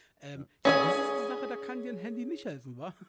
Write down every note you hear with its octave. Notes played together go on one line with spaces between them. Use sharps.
C#4 G#4 G#5